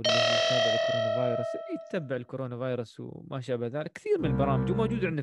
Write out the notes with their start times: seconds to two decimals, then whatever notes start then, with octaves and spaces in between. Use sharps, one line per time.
0.05 D#5 E5
4.20 C2 G3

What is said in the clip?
اللي هو تابع لكورونا فيروس اللي يتبع الكورونا فيروس وما شابه ذلك. كثير من البرامج وموجود عندنا